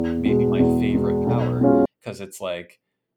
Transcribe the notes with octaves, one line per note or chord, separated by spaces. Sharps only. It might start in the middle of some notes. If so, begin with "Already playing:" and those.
Already playing: E2
B2 G#3
E2
B2 G#3
B1
B2 G#3 C#4 F4